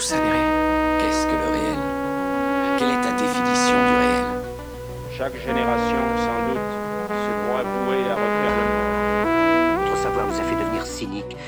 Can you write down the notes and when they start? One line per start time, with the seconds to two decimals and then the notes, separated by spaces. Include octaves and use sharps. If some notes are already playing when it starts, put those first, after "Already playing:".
0.12 D#4
1.73 C#4
2.80 B3
3.34 B3
5.49 A#3
6.55 G#3
7.09 G#3
7.63 G3
8.17 G#3
9.24 E4
9.78 G4
10.30 E4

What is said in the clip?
ça n'est réel? Qu'est-ce que le réel? Quelle est ta définition du réel? Chaque génération, sans doute, se croit vouée à refaire le monde. Notre savoir nous a fait devenir cyniques.